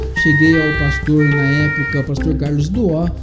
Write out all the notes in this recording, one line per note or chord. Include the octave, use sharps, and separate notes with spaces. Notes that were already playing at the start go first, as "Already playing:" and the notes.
A#5
G4
A#4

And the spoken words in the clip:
Cheguei ao pastor na época, pastor Carlos Duó.